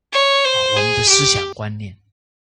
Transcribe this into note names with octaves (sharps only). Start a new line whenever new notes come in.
C#5
C5
G#4
G4